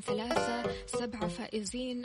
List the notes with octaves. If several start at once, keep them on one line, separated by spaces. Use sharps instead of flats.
B3
E4
G2 D4 F4
G2
B3
F3